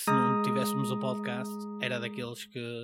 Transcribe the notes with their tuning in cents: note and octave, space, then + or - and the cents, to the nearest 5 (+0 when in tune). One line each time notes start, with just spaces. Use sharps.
G#3 +0 A#5 +0 D#6 +0